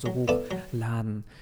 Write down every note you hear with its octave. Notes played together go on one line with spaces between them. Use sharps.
F#3
B3 E4 A4 D5
F#3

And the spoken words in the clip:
so hochladen.